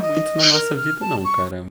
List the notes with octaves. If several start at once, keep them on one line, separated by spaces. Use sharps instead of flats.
D#5
A#4
F6
A5
C#6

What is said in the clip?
Não muito na nossa vida, não, cara.